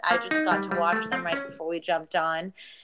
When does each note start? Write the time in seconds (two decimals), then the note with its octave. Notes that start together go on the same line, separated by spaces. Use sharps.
0.11 A#3
0.31 D#4
0.51 G3
0.71 G3
0.93 A3
1.12 C4
1.32 C#4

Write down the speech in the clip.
I just got to watch them right before we jumped on.